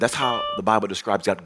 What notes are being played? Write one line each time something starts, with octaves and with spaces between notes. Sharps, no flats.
D5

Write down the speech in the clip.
That's how the Bible describes God.